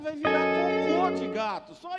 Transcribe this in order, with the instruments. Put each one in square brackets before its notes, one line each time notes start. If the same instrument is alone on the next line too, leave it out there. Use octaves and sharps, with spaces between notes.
[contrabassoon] F#2 [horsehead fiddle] A4 [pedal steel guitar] D#5 G#5